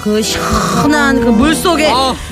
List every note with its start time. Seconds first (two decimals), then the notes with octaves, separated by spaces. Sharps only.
0.21 A2 E3 F#3 G3
0.71 A#3
1.32 E2
1.68 A2 C#3 A3 D#4 F4